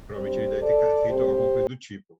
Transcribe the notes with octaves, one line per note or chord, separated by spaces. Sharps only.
G2 G3 C4 G4 C5
A4 D5
C3 G3 C4 G4 C5